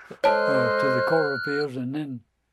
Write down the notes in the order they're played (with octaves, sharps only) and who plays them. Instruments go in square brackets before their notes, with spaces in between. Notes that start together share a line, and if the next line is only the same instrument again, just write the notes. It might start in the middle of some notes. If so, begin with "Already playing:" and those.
[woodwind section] G#3 A4 D#5 [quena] C5 [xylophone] C#5 A5 [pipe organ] F6 F#6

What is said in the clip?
uh, to the Court of Appeals, and then